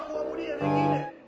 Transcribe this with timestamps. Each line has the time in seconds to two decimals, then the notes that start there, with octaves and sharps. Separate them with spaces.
0.14 C2
0.61 C#2 G2 D3 G#5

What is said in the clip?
kuabudia vingine